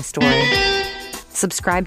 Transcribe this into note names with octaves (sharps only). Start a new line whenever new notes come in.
B3
A#4
B4
G4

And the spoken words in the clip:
story. Subscribe